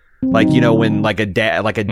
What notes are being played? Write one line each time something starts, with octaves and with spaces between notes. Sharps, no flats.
C4
F#3
D#4
D3